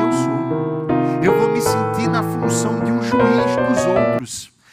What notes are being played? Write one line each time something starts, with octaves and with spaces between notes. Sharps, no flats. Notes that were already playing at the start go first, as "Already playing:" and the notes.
Already playing: B2 E4
C3
D#3
C3 D#4 F4
D#3 G#4 A#4
A2 A4 B4
E3
A#2
A#2
B4
B2 A#4 C5
B4 C#5
B2 C5 D5
C#5 D#5
A#2 D5 E5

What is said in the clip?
eu sou. Eu vou me sentir na função de um juiz dos outros.